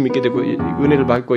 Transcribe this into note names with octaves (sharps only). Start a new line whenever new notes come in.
B3
C#3
E2
E2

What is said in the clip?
믿게 되고 은혜를 받고